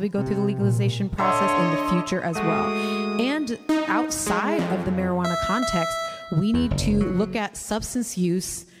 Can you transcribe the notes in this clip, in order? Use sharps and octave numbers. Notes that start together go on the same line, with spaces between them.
C3
A#2
D3 C#5 D#5 E5 C6
G#3 A3 F#4 D#6
D#4
G#3
F2
E5
E5
E2
F#1
F#3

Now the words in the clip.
we go through the legalization process in the future as well. And outside of the marijuana context, we need to look at substance use